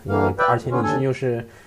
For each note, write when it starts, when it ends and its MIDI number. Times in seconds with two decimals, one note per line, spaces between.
0.09 0.28 50
0.09 0.28 52
0.09 0.28 58
0.09 0.28 77
0.39 0.53 71
0.39 0.53 74
0.39 0.53 76
0.39 0.53 79
0.59 0.67 41
0.71 0.80 50
0.71 0.80 59
0.71 0.80 61
0.71 0.80 65
0.83 0.96 39
0.83 0.96 50
0.83 0.96 69
0.83 0.96 80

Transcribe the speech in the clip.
因为而且你是又是